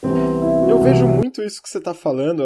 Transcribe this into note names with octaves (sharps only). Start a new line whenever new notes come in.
C2 C3 E3 B3 C4
E4
F#4
C2 C3 E3 B3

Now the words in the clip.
Eu vejo muito isso que você está falando.